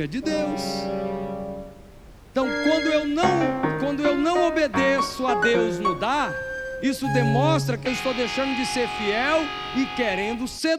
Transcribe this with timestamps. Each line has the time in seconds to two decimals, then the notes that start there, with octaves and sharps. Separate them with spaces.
0.24 F#2 C#3 G3
2.41 D4 A#4 G#6 C7
3.23 C#2
3.41 C4
3.63 D#3
4.04 F4
4.35 D#4
4.74 F#2
4.98 C#6
5.28 G#4
5.42 F#6
5.54 F3
5.85 C#6
6.17 C5 G6
7.04 C#3 G#5
7.87 F#4 G#4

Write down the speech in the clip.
é de Deus. Então, quando eu não, quando eu não obedeço a Deus no dar, isso demonstra que eu estou deixando de ser fiel e querendo ser